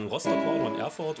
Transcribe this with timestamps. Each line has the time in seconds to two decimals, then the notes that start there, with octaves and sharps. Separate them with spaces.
0.25 G3 G#3 C#4 E4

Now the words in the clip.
in Rostock war oder in Erfurt